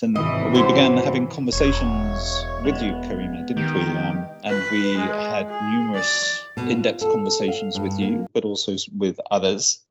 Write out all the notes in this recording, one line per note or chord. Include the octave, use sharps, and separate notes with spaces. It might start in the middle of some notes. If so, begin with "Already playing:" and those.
G#1 C3 E3 D#5
F#3 C5
E1 C#5
G#3 B3
D#3 G4
B4
G#3
G#4
D5
B2
F4
A4
F5
G2
A#3